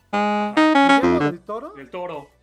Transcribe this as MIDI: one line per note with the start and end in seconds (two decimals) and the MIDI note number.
0.13 0.47 56
0.57 0.71 63
0.75 0.87 61
0.89 0.97 61
1.03 1.16 41
1.20 1.28 50